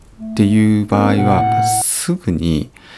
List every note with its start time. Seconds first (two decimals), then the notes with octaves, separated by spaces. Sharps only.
0.18 A3
0.92 A#3 C4 C#4 A#4
1.18 B2 F#5
1.36 A2